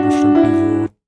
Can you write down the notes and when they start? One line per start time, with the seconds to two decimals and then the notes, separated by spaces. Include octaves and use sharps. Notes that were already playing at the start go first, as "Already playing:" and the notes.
Already playing: D4 F#4
0.13 D4
0.35 E4